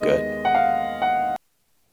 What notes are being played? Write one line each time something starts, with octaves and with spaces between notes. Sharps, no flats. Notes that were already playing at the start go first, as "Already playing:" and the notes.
Already playing: D#2 D#3 G#3 B3 D#5
F#5
F5
F#5